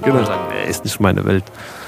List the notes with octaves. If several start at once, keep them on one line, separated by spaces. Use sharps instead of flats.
A3
C4
G4
A#3
D#4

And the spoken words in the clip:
Genau. Und sagen, nee, ist nicht meine Welt.